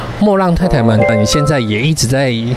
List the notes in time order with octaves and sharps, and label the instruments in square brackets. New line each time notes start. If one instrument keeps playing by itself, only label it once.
[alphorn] A#2
[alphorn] C5 [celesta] D5 G5 C7
[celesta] E6